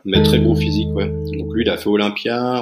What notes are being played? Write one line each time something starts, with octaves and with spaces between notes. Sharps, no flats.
E2 D#3 G#3 D#4 A4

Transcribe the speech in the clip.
Mais très gros physique, ouais. Donc lui, il a fait Olympia.